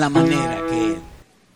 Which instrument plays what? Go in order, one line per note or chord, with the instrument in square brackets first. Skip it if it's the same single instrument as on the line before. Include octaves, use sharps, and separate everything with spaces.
[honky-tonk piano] E3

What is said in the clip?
la manera que Él,